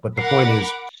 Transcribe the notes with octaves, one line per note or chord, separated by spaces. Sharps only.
A#4 F#5 B5 D6 C7